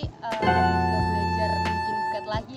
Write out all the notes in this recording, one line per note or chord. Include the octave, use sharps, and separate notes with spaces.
F2 B2 G#3 C5 F#5 A5